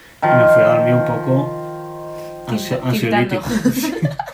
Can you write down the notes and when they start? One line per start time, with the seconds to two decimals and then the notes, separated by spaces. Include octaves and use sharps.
0.22 D#3 F3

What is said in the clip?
y me fui a dormir un poco ansiolítico.